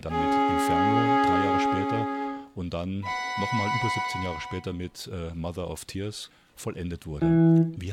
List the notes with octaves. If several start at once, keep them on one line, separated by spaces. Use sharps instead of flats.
C#4 G#4
F#5 B5
E3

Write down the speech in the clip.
dann mit Inferno drei Jahre später und dann nochmal über 17 Jahre später mit äh, Mother of Tears vollendet wurde. Wie